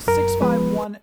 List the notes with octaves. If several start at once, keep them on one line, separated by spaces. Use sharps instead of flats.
F#2 A#4
F3 G#3 B3 B4